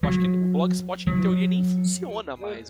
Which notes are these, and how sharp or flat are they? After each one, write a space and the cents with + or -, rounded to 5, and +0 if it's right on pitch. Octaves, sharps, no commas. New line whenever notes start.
F#3 -30
F#3 -30